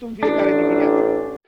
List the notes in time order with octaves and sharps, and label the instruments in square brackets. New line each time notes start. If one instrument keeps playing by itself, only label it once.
[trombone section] A1 [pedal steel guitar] D4